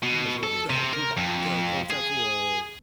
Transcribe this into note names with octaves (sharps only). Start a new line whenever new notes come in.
B2
A4
C3
A#4
F2
G#4